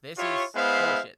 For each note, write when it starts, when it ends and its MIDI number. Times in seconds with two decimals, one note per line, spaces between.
0.18 0.45 64
0.18 0.45 65
0.18 0.45 67
0.18 0.45 73
0.55 1.00 56
0.55 1.00 59
0.55 1.00 64
0.55 1.00 72
0.55 1.00 76
0.55 1.00 77